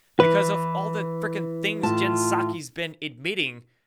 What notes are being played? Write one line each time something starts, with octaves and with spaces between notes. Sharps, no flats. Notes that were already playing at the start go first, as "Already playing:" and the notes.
E3 B4
A2 F4 A5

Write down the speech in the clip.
because of all the freaking things Jen Psaki's been admitting